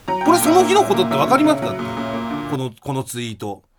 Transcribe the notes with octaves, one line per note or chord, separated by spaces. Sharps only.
F#3 A#5
G5
A#2
G5
A#2 E5
A#3
A#2
A#3
F#3 E5
C#3
C#3
F#3
A#2
A#2
A#3
D3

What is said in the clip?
これその日のことって分かります？だって。このこのツイート。